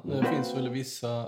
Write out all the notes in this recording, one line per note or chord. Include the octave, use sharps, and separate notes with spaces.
A#3 C4 F#4 B4 C5 G5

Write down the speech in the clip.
Mm. Det finns väl vissa